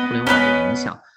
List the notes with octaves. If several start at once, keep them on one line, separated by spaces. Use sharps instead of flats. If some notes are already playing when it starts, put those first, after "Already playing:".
Already playing: B3 B4 D#5
B3 C#4 E4 B4 D#5